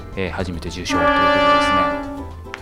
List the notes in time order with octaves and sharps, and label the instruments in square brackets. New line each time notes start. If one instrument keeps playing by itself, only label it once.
[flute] C#4 [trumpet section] D4 D5